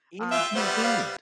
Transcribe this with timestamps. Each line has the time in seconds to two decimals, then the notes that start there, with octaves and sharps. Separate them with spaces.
0.31 F4 E5 G5
0.55 G3 B3 C5
0.84 F5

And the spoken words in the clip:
Uh, inconvenient.